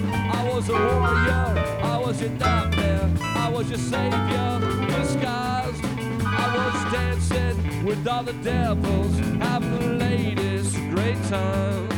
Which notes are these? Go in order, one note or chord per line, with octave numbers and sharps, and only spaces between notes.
G5 A#5
B3 F#4 G#4 G5 C#6 C7
A#5 C6 D#6 F6
E6 F#6 G6 C7
A4 D5 D#5
A3 E4 C#5 F5 E6
D4 D5
B5 E6
F4 A#4 C#5 G#5
D#4 A4 F5 G5
A#2 F4 G4 A4
C4 A4
E3 G3 C#4 D4 F4
G#5 B5 D6 D#6 F#6 G6
C#3 F3 G#3 A3 C4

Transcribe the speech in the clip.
I was a warrior, I was your nightmare. I was your savior, disguised. I was dancing with all the devils, having the latest great time.